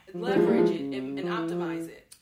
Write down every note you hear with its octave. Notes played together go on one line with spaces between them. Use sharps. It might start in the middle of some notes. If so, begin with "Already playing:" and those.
F3
G3
E3 F3 G#3
G3 A#3
F3 G#3
C#3
C3
C#3
F3
E3
F3
E3